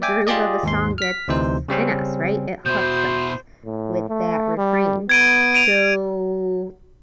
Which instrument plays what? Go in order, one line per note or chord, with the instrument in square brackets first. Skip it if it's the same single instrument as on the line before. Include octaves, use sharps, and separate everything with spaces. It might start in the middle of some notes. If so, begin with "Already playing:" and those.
[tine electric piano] D5 E5 G5 G#5 D6
F4 G4 G#4 D5 D#5
D#2 G#2 C6
F6 B6
D2 C3 E3 D#4 C5
C#3 G3 C4 C#4
[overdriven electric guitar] B2 E4 [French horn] F#4 [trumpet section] C5 [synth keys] G6
[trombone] A2
A3
G3
[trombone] B3 [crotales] G#6 D7 D#7
[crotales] D7 D#7 F7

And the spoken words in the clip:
groove of a song gets in us, right? It hooks us with that refrain. So